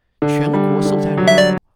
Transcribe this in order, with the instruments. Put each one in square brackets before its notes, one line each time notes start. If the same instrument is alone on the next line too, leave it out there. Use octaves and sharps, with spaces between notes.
[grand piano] D3
G3
D3
F#3
[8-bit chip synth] E5
D5